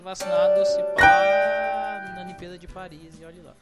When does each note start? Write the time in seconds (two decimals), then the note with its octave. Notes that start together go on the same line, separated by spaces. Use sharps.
0.20 F#3 G3 D4
0.98 E4 D5 G5 F#6 A#6